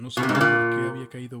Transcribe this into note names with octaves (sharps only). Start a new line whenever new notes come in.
B2
C3
G#2
C#3
A#2